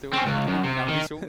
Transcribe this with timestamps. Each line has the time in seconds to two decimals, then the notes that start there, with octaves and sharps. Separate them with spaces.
0.13 C4 C#4
0.26 C#2
0.47 F#2
0.64 C3
0.88 D#3